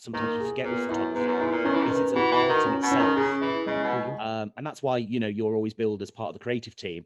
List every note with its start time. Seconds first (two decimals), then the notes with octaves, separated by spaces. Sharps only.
0.13 D#3 A#3
0.40 G#4
0.64 A#2 B3
0.89 F#2 E4
1.15 G#2 B3
1.27 F#2
1.39 G#2 E4
1.52 A#2
1.65 D#3 C#4
1.74 E3
1.83 D#3
1.91 B4
2.15 E3 F#4
2.32 E3
2.41 B4
2.49 D#3
2.66 C#4
2.83 B2
2.91 C#4
2.99 D#3
3.16 C#3 G#4
3.41 E3 E4
3.66 C#3 G#3
3.83 B2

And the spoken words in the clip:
Sometimes we forget with photography is it's an art in itself. Mhm. um, and that's why you know you're always billed as part of the creative team